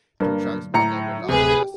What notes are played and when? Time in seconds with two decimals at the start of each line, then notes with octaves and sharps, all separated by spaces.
0.20 G2 D3 F#3 A#3
0.74 A2 A#5 C#7
1.29 D1 G#1 C3 G#4 B4